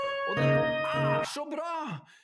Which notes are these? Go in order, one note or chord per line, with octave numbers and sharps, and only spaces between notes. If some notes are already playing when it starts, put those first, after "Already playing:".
Already playing: C#5
C#3 A#3 D#4 D#5
C#3 A#3 D#4